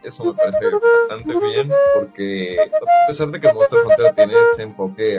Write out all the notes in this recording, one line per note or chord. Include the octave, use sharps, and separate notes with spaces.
F4
D#5
D#5
A#4
G#4
A#4
D#4
F4
G#4
G#4
C#5
D#5
D#5
F5
D#5
C#5
A#4
D#5
D#5
D#5
A#4